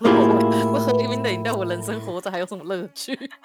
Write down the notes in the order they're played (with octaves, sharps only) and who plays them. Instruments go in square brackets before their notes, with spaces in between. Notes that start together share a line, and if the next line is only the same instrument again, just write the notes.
[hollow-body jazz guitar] A2 A#3 E4 F4 G4 G#4